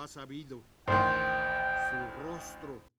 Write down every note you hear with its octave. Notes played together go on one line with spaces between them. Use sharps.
A1 D2 D#3 C5 G5